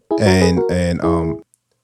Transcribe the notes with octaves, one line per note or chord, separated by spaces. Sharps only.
E4 G#4
F#4 A#4
G#4 B4
F#4 A#4
E4 G#4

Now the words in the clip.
and and um